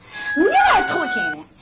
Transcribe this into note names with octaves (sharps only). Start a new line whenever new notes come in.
G#5
F#5
F#5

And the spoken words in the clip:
你来投亲的？